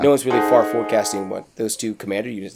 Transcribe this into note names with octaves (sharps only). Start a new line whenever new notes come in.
D#4 G#4 A4 C5 D#5 F#5